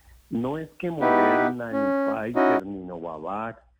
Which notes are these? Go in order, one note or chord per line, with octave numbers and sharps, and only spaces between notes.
B3 D#4 E4 G4 B4
C#4
C#4 D#4 E4 F#4 D#5